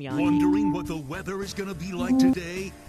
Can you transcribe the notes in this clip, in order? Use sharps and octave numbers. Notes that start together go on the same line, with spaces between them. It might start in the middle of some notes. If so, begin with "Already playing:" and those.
D4
B3
C4